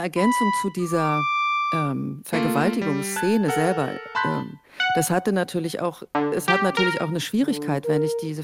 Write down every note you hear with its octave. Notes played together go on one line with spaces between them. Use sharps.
B5
D6
A3 A#3 F4
G3
A5 F#6 G#6
A4 A#4 F#5
A5 B5 C6 F#6 G6 B6
F#5
D3
G4
A#4
D3
A#4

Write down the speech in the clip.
Ergänzung zu dieser ähm, Vergewaltigungsszene selber, ähm, das hatte natürlich auch, es hat natürlich auch eine Schwierigkeit, wenn ich diese